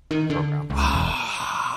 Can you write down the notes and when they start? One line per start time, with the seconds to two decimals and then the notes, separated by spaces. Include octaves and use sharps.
0.11 D#3
0.30 D3
0.70 C#2
0.94 E1